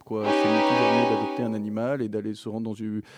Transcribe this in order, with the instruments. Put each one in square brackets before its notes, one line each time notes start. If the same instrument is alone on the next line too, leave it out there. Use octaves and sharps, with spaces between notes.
[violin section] C#4 D#4 G4 B4 C#5 G#5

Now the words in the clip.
quoi. C'est mieux, toujours mieux d'adopter un animal et d'aller se rendre dans une,